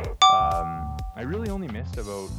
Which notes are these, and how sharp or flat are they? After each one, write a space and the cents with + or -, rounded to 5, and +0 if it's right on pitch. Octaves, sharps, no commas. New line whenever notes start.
F#5 +45 D6 +0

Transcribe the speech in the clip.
um, I really only missed about